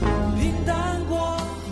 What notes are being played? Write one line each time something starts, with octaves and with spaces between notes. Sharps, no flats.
A1 G#3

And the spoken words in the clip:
平淡过、